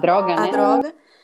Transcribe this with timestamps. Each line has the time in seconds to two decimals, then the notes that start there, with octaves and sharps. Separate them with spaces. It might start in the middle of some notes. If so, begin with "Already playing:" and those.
0.11 D5 A#5 D6
0.51 C#4 B4 G5 G#5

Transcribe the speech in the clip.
droga, a né? droga.